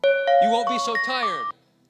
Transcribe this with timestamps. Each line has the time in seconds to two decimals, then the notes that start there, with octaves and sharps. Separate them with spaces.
0.04 C#5
0.27 F5
0.67 C#6
0.95 A#6
1.23 D6